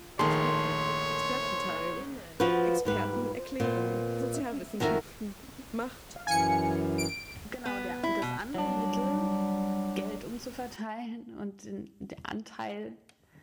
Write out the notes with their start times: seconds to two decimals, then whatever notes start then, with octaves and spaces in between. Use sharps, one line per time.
0.19 A#1 D#3 A3 G#4 C#5 A5 C6
2.40 F3 F4 F#4 B4
2.85 G#2 G3 B4
3.60 A#2 B3 C4
4.80 F2 D#3 F#4 A#4 E5
6.27 F#2 E3 G#5 C#7
6.98 D7
7.66 B3
8.03 E4
8.22 B2
8.54 F#3 G3 D4